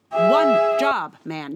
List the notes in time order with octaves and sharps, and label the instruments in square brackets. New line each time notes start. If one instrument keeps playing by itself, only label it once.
[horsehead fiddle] G#4 E5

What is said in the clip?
One job, man.